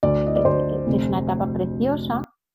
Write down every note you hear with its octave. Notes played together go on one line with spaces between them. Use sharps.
D2 D5
D#5
D5
D2 C5
F1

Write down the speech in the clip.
eh, es una etapa preciosa,